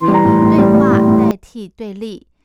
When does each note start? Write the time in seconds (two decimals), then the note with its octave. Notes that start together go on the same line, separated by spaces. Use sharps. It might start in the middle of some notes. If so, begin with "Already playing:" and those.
Already playing: E3 C6
0.08 G3
0.14 A#5
0.25 A2
0.42 A2
0.58 G3
0.75 G3
0.91 A2
1.08 A2